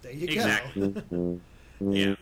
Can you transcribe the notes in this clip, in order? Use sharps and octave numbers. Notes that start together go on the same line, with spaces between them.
G#2
G2
F2
G2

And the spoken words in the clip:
There you Exactly. go. It- Yeah.